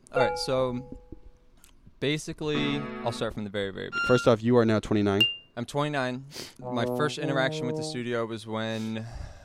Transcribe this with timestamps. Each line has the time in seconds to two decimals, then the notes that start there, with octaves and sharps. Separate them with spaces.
0.16 B4 G#5
2.55 B2 A3
3.93 F6
5.21 F7
6.62 B2
7.20 D#3